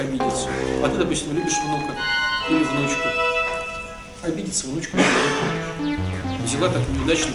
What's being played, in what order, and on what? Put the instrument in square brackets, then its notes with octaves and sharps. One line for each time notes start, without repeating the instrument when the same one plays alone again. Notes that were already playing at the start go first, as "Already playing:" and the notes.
[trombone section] C2 [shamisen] G#3 C4
[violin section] G#5
A#5 C6 F#6
B4 E5 E6
[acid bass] F#3
A4
E3
D4
F#2
C4
A#2
B2
D#1
D#4